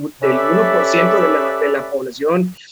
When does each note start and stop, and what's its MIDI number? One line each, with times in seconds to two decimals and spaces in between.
0.23 1.91 61
0.23 1.91 67
0.23 1.91 69
0.23 1.91 71
0.23 1.91 74
0.23 1.91 76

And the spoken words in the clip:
del 1% de la, de la población